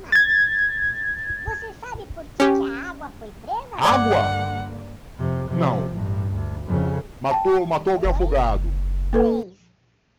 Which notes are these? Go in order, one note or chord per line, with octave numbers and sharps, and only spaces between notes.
G#6 A6
C#4 G4
G2 D3 A#3 D5 F#5 D6
F2 C3
C3 F3
A1 G2
D2
F2 C#3
G5 A5
F#1
A#3 A4 B4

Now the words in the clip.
mais. Você sabe por que, que a água foi presa? Água? Não. Um, Matou, matou alguém afogado. três.